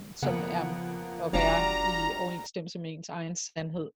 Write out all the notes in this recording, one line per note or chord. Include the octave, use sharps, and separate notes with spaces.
F2 C#3 A#3 B3 F#5
F1 G3 D4 F4 F#4 A#5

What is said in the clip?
som er at være i overensstemmelse med ens egen sandhed.